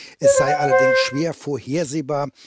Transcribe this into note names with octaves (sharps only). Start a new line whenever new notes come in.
C#5
C5
F#5
F#5
C5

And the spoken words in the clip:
Es sei allerdings schwer vorhersehbar,